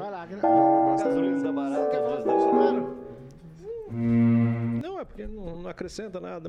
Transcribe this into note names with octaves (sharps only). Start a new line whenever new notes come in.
E4 D5 D#5 F5 G5 A5
C#4 B4
A4 C5 D5 F#5
E4 G4 A#4 B4 D#5 G#5
B3 G4 G#4 C#5
A#2